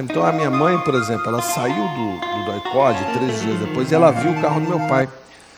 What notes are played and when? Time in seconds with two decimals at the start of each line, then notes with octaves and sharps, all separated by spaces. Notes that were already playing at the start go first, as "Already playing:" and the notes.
0.10 D#4
0.20 F#5
0.24 F5
0.39 C#6
0.53 F4 D#6
0.64 D#6
0.74 C#6
0.84 D#6
0.95 F6
1.16 D#6
1.38 F4 C6
1.49 F4 A5
1.60 F#4
1.67 A#5
1.70 F4
1.81 A#5
2.22 F4
2.65 F#4 A#5
2.80 F4
2.87 A5
2.94 C#4
3.08 A#3
3.29 A3
3.41 F#3
3.51 F3
3.66 D#3
3.79 C3
3.93 C3 F#5
4.08 A#2
4.15 F3 F5
4.21 D#3
4.36 A5
4.50 A#5
4.64 A5
4.78 F5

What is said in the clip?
Então, a minha mãe, por exemplo, ela saiu do, do DOICOD três dias depois e ela viu o carro do meu pai.